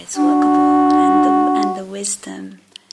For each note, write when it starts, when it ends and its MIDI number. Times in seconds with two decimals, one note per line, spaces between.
0.17 1.64 62
0.17 1.78 66